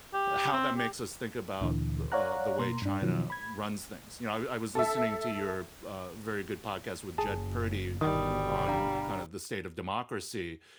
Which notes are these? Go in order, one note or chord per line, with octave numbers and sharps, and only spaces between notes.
G4
C4
G4
D2 A#2 D3 E3
C#5 D5 F5 F#5 A#5 F#6
B2 A#3 A#5 C6
G2 D4
B2 D#3 F3 F#3
B5 G#6
A4 E5
F#1 G#4 A5
G1 B2 D#3 G3 D#6
D4 F5 A#5